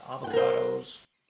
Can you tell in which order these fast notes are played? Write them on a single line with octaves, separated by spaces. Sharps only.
G5 F#5 G#4 A#4 C5